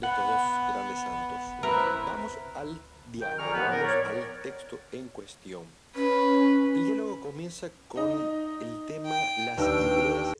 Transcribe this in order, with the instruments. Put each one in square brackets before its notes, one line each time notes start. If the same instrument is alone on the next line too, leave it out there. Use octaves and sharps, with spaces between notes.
[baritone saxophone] B3 [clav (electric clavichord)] F#5
[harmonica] C4 B4 E5 [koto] A#4
[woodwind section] D#3 G5
G#4 D5 A#5 C#6 F6
D#2 A2 F3 B3
A#4
C#5 D5
[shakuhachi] C#4 [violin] B4
[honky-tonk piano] D#4 D#5
[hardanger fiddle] G5
[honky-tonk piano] D#2 D4 E6 [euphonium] B4 [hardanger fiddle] G5